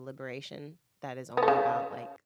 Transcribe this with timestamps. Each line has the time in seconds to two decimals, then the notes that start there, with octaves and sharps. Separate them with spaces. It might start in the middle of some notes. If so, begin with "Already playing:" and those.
1.37 B3
1.43 A3
1.48 C#3